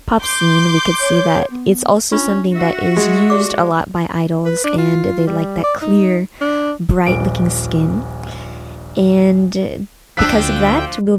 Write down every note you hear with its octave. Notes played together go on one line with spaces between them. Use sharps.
C6 D6 G6
C#5
B3
C#4 D4 F4 B5
F#4 E5
G#3
G4 D5 D6
B4
D4
F4
G3
D5
D#4
D4
D#1 A#1 D7
D2 F3 D4 G5 E6 F#6 B6